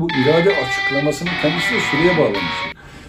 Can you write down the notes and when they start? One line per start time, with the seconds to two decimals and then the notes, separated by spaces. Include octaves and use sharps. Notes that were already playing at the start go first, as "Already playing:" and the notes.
0.10 G#4 A5
0.50 G4
1.27 F2 F#4
1.59 G3
1.73 A#2 B3
2.35 A#4 C#5